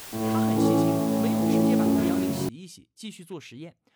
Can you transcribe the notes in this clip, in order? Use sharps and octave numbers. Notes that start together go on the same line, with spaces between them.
A2
E3 A3 C#4
A2
E3 A3 C#4
F#2
C#3 F#3